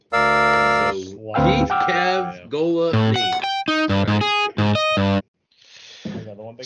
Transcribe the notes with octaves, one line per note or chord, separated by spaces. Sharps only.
D2 A#4 D5 F5 E6
D2 C4 B4 F5 G5 E6
F#5 G5 D6 E6 F6
A2
F#5
G5
D#4
G2
G#2
G#4
G#2
D#5
G2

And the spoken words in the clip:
I'm So Keith, these Kev, things, yeah. Gola, me. That's right. Another one, big?